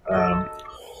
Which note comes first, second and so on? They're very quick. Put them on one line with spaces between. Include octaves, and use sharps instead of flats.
D#5 F#4 A4